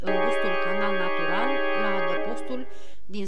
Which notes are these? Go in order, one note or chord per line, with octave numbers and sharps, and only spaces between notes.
D#4 G4 G#4 C#5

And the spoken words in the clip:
în gustul canal natural, la adăpostul din